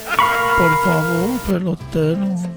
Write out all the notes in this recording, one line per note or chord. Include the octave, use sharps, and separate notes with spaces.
A#4 F5 B5 C#6